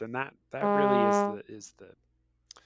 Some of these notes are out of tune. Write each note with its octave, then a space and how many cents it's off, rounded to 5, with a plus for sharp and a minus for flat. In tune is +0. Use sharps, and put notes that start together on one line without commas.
G#3 -40